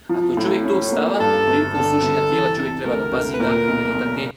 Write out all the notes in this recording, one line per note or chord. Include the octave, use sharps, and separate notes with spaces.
F3
A2
C#4
A#3
G2 A4
G1
D3 A4
G1
E3
C3
D2 A#4
D2
B4
A#2 A#4
B1
B1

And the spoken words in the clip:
Ako je čovjek tog stava, prilikom sušenja tijela čovjek treba da pazi da ne dotakne